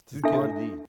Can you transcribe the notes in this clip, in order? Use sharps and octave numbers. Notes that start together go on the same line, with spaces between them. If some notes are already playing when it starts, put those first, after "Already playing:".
D4 A4 E5